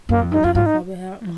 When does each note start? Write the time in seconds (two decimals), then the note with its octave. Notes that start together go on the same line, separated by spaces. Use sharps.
0.09 F#2 A#3
0.21 F2
0.31 F#2 D#4
0.44 F#2 F4
0.55 G#2 F4
0.66 D#4